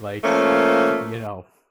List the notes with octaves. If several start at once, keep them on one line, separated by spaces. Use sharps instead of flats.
F3 A3 A#3 C#4